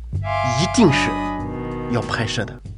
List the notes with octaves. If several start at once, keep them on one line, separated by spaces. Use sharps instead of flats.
E5 F5 G#5 C6 D6
F#3 D4 D#5 G#5 B5 D#6
B2 D#3